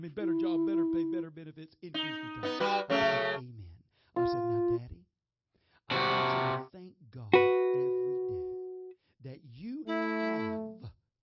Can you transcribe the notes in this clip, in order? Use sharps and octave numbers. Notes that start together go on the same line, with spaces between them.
E4
D#4
B3 D#4
G3 F#4 B4
C#3 F#3 A3
F4
C3 F#4
F#4 B4
A3 E4